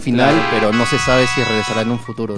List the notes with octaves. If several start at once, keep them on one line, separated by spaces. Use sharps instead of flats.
A3 E4 F4 G4 G#4
F#5 B5 C#6 D#6 E6 G#6